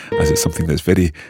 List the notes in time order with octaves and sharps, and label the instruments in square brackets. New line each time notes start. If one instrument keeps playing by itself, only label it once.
[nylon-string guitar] A#4